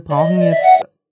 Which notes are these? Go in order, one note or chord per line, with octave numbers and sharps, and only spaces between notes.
D5
D#5
D5
E5
F#5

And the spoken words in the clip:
brauchen jetzt